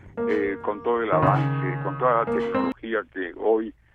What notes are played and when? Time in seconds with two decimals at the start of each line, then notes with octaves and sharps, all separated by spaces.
0.17 A#3
1.12 D#3
1.22 C#3
2.27 A#3
2.54 C4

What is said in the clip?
Eh, con todo el avance, con toda la tecnología que hoy